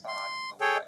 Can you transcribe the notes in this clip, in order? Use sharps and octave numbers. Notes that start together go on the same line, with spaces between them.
C6
G#4 A4 C#5 G5